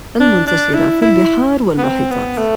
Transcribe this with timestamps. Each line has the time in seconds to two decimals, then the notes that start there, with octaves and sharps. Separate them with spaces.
0.20 D4
0.47 D4
0.74 E4
1.02 E4
1.78 B3
1.83 C4
2.10 B3
2.38 A3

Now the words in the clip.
المنتشرة في البحار والمحيطات؟